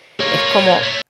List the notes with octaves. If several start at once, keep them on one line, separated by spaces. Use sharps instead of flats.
A#3 F4 C#5
A3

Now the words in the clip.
es como